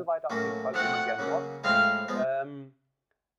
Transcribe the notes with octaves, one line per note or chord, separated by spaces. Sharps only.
A2 F#3 A#3 C#4 F#4
F3 A3 C4 F#5
C#3 F#3 A#3 C#4
A2 F3 G#3 C4 E4 F5
F3 G#3 B3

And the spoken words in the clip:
so weiter, auf jeden Fall immer gern dort. Ähm,